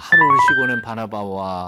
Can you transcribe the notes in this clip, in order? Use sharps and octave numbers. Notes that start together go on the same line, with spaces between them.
A6
B5
C#6
B5
G6